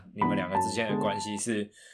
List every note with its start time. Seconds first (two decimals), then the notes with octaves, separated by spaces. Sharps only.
0.21 E3 B3 D4 B5
0.55 F#2 A5
0.89 D3 G#3 B3